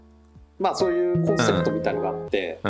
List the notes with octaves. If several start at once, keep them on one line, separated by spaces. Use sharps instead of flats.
D#5
E3
D#5
C5
G#4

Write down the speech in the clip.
まあ、そういうコンセプトみたいのがあって、う。